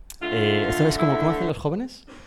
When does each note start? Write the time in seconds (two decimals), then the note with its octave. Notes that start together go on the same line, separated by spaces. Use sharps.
0.21 D3 A3 F4
0.97 E4